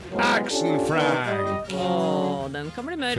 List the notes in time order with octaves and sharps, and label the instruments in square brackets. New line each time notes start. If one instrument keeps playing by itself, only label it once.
[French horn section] A2 C3 F#3 G#3 B3
C#4 D4 F4 G4 A4
D#3 E3 B3 D4 B4
G3 D#5
C#3 F#3